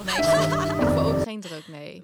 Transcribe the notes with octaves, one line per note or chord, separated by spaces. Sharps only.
G2 D#3 E5
F2 C3 D#3 D5
D5